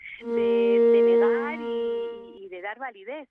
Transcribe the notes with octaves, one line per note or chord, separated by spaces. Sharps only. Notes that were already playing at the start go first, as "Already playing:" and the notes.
A#3 A#4